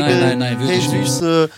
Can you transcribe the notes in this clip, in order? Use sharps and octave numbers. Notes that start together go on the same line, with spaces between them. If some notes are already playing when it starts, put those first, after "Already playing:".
B2
D3
C3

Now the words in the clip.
Nein, nein, nein, nein, hey. Süße.